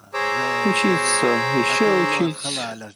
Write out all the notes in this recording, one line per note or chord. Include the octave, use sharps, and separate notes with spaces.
G#4 C5 C#5 A#5 D6 E6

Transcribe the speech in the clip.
учиться, еще учить,